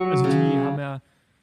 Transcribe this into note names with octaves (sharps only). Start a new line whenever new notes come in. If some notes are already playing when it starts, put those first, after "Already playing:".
Already playing: F#3 C#6
C#3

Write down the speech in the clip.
Also die haben ja